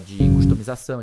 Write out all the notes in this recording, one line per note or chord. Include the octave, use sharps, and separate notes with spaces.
G#1 F#2 C#3